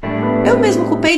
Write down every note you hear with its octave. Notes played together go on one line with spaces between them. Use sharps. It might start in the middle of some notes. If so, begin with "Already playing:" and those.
A2 G3 A3 D4
B3
C4